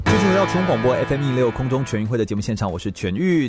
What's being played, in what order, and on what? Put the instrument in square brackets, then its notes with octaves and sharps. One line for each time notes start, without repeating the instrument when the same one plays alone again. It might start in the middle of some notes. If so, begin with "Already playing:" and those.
[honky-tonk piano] A1 A2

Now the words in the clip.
继续回到全国广播 FM 一零六空中全运会的节目现场，我是全域。